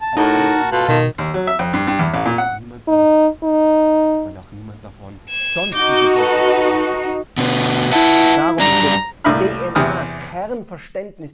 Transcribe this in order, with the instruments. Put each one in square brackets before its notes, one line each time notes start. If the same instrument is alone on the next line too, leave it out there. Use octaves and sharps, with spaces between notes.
[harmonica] A5
[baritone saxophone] A2 [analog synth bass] D#4 [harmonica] F#4 A#4 A5
[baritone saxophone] B2 [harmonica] F4 A4 A5
[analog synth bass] B2 [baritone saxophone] D#3
[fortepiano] D#2
F#3
E5
F2
G2
G2
E2
A1
A#2
F#5
[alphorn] D#4
D#4
[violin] G#6 E7
[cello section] D#4 F#4 [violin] D6 G6
[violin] A4 B4
[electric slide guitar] B2 D3 B3
[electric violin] E4 [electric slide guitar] B4 F#5 A5
[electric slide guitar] F#2 G3 D4 [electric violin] A#5
[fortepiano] C2 A2 A#3 E5 B5 F6
E2 C3 G4 G#5 D#6 F6